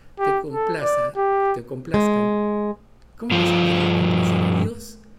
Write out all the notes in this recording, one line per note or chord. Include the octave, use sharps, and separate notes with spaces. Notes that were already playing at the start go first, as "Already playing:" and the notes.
G4
A4
D5
G4
G#3
G2 F3 F4 C5 F5